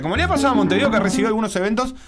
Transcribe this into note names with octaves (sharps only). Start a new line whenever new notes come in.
E2
C#4
C#4
G2
A3
F#3
C4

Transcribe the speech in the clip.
Como le ha pasado a Montevideo, que ha recibido algunos eventos